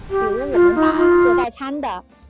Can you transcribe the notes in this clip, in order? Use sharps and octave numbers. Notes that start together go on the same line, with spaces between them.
G4
F4
D#4
F4